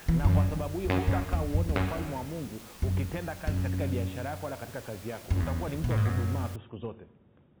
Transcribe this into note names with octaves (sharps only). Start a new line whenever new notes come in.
E3
F#2
E2
F#2
G#2
F#2
E2
F#2
E2
F#2
E2
F#2
F#2
F#2
E2
B2
A2
G#2
F#2